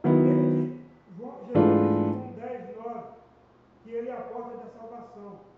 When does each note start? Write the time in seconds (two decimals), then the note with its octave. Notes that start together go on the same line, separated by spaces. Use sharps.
0.04 D#3 F#3 B3 E4
1.55 G#2 E3 A3 D4 F4